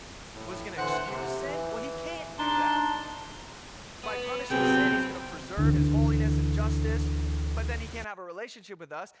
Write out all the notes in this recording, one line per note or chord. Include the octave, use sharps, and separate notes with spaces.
A2
D3 E3 C5 F#5 F#6
C3
E3
D4 D#4 A5 C6
B3
C3 F#3 B3 C4 G#4 B4 G5
D2 D3 E3